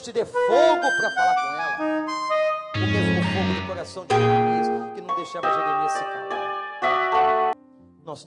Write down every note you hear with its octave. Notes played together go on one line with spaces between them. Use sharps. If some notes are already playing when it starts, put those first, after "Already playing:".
B4
F4
G6
F#5
D6
G#5
D#4
C6
D#5
F2 G#2 C#4
F#2 G4 A#5
A#2 G#4 G5
C#6
G4 D#5 E6
D5
D5 G#5
F#4 D5 E5 D#6
A3 F#5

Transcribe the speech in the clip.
te dê fogo para falar com ela. O mesmo fogo do coração de Jeremias, que não deixava Jeremias se calar. Nosso